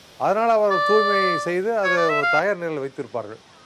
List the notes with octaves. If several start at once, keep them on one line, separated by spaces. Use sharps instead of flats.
D5
C#5
D5
E5
F5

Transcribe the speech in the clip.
அதனால் அவர்கள் தூய்மை செய்து அதை தயார் நிலையில் வைத்திருப்பார்கள்.